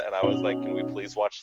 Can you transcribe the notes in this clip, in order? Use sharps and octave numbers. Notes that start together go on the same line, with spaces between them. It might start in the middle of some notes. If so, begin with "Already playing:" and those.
B2 C#4 D#4 F7 F#7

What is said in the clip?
and I was like, "Can we please watch